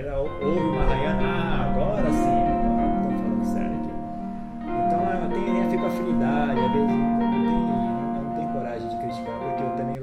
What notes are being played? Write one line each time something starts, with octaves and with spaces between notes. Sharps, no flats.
F2 C5
G3 C5
C3 A#4
F2 G4
F2 A#4
G3
C3 G4
F2
D#2
G3
D#3
A#3 C4
D#4
D#2 F4
G3
D#3 C4
A#3
G2 D#4
G3
D#3 C4
A#3
G2
G3
D#3
A#3
F2
G3
D#3
A#3
D#4
F2 F4
G3
D#3 G4
A#3
F2 A#4
A#3 C5
D#3
F2 C5
F2
A#3
D#3
F2
G2 A#4
A#3
F3 G4
G2
G2 A#4
A#3 G4
A#4
F3
G2
F2
A#3
F3
F2
F2
A#3
F3
F2
A#2 C5
A#3 A#4
F3 G4
A#2 F4
A#2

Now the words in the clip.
ela ouve o Mahayana, ah, agora sim, agora estão falando sério aqui. Então eu tenho, né, fico afinidade, às vezes não, não tem, eu não, eu não, tenho coragem de criticar, porque eu também